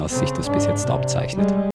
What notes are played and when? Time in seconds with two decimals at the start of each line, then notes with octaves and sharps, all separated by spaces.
0.10 C#3 C4
0.46 G#2 D4
0.84 C3
1.34 G3 G#3